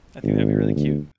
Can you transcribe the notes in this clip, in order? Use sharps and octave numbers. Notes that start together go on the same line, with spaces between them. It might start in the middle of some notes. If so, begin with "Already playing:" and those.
G#1
D2